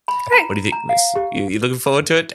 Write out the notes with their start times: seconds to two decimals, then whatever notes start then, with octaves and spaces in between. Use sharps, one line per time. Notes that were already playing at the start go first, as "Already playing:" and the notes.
0.08 B5
0.32 A#5
0.72 A#5
0.89 F5
1.16 G4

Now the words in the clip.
Great. What do you think? This you, you looking forward to it?